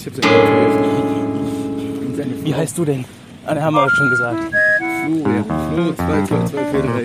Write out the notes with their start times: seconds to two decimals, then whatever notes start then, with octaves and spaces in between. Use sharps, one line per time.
0.22 F#2 A2 G#3 D4
3.74 C5 F5 A#5 D6
3.87 F6
4.27 E4
4.53 D#5 G#6
4.77 E4 F#5
5.25 G#2
5.50 D#2
5.77 F3
5.99 F2
6.13 G2
6.31 A#1
6.57 D4
6.74 D2
6.88 A#2